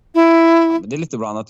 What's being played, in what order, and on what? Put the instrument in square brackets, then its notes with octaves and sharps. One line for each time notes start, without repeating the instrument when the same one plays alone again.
[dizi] E4